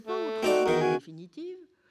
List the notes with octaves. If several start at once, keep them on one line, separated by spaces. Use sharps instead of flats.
A3
C4 D#4 F#4 D5
E2 D#3 D#4 A#4
F#4 G#5